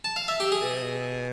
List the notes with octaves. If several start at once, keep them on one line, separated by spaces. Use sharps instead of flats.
A5
F5
E5
G4
G#4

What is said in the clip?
אמ,